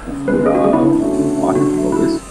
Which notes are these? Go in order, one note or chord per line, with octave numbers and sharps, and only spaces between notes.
C#3
G#3 B3 B4
C#3 G#4
F#4
G#3 B3 G#4
E4
D3
A3 C#4 F#4
D3
A3 C#4 F#4
D3 F#4
F#3 A3
D3 E4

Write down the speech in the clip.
configurar um pacto, talvez?